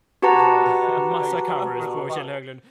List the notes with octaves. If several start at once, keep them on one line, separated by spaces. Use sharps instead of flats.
F#4 G4 B4 F#5 A5 A#5